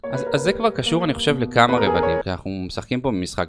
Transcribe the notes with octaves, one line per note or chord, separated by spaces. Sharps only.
A#3 C#5
B4
A#4
B4
G3
A#3
B2
E2 B4
A#4
G#4
A#4
C#5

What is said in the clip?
אז, אז זה כבר קשור, אני חושב, לכמה רבדים, כי אנחנו משחקים פה במשחק.